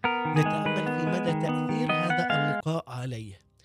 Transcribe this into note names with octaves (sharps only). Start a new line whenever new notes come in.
B3 A#4
D#3
G#4
G#3
D#3 B4
B3
G#3
D#3
B3
D#3
B3 D#5
B3 F#5
G#3 F5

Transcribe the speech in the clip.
نتأمل في مدى تأثير هذا اللقاء عليه.